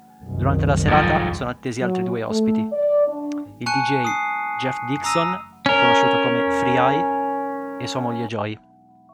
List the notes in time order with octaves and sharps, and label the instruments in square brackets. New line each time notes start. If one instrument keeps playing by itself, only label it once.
[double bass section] F#1 C2 D#3
[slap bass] F2 G#2
[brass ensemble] F#3
A3
D5
D4
[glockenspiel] G#5 A5 C#6 F#6 C#7 D#7
D#6 C7
A#5 D#6 E6 A#6 D#7
[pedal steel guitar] C#4 A#4